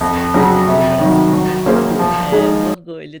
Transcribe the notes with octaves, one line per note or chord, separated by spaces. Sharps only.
F2
C#3 F#3 C#4
C3
D#3 F#3
F#3
A#3 C#4 G#4 C5
F3
G#3 D#4 G#4